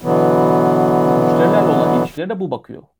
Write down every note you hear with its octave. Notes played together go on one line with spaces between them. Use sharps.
B2 D3 E3 F#3 B3